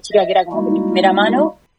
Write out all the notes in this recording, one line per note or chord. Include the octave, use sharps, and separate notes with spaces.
D#5 E5
G3 G#3 A#3 D#4 E4 F#4